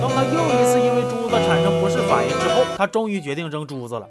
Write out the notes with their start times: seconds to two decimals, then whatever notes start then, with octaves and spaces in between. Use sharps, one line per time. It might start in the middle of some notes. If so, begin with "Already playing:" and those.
Already playing: C2 B2 F#3
0.09 C4
0.37 A3
0.49 B3
1.29 F#2 E3
1.97 G3
2.09 A3
2.29 C4
2.40 F#4
2.49 E4